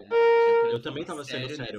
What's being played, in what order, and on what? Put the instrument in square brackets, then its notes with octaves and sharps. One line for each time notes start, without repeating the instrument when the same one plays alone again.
[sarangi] A#4